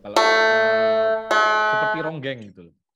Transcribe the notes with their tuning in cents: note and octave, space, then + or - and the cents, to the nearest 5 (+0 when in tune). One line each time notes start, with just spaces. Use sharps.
A3 +10
A3 -45